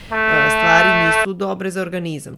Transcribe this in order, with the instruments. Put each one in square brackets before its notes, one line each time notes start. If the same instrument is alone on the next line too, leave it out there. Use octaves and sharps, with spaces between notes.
[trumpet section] A3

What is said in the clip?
uh, stvari nisu dobre za organizam.